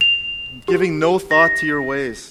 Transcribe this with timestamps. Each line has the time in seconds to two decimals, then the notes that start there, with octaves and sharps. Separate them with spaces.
0.01 F7
0.68 G4
1.31 A#6